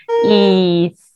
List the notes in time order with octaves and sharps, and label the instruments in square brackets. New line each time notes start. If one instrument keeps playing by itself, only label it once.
[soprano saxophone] A#4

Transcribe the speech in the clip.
Y